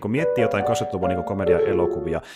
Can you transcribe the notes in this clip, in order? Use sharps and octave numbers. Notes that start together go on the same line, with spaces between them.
B4 D5
C#5 F5
D5 F#5
C#5 F5
D5
A4 C#5
F#4 A4
F4 G#4
F#4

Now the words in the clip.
kun miettii jotain 20-luvun niin komedia-elokuvia,